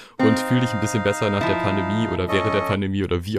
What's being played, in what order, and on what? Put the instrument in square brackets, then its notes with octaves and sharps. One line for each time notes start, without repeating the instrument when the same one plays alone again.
[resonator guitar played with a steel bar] C4 [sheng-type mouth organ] D#4 F5
[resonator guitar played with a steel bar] F3 E4
[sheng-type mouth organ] C#4 A4 D#5